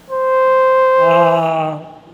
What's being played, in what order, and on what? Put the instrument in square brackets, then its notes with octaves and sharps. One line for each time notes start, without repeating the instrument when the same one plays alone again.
[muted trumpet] C5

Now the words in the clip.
há,